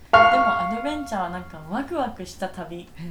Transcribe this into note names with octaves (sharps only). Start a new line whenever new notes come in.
F5 C#6 F6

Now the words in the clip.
でも adventure はなんかワクワクした旅